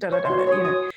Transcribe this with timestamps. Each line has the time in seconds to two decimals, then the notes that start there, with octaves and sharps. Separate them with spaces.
0.12 C#5 C#6
0.25 F#4 C6
0.39 C#6
0.47 C#5 D#6
0.65 F#4 D#6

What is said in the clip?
da da da." da you know,